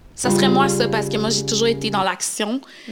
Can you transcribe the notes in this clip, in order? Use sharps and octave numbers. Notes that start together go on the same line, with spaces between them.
C#3 G3 F4